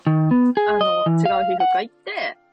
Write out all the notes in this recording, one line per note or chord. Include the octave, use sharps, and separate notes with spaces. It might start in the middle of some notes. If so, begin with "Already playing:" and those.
D#3
B3
G#4
D#5
E3
F5
F#5